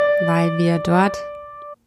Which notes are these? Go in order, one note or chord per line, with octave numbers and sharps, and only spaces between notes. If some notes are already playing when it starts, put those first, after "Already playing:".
Already playing: D5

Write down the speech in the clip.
weil wir dort